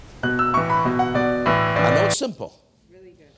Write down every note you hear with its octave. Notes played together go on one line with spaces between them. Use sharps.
B2 F#6
E6
A2 E3 C#6
B5
B2
F#5
B2 D5
A2 E3
A2 E3 D5
D5